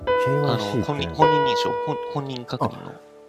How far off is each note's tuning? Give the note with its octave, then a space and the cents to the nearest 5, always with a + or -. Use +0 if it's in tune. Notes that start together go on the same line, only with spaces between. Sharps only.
B4 +10
B4 -40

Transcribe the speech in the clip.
あ KYC 本人、ね本人認証？本本人確認